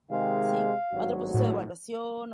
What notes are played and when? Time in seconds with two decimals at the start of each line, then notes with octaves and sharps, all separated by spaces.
0.11 C3 D#3 G#3 F5
0.93 G#1 G2 F#3 F#4
1.34 A2